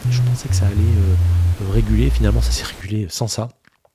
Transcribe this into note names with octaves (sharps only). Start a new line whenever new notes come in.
B2
F#2
F2
D#1
A#1